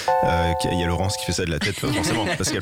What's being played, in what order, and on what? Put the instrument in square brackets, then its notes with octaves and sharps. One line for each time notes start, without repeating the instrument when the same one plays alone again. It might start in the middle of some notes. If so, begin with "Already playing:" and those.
[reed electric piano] C5 F#5 A5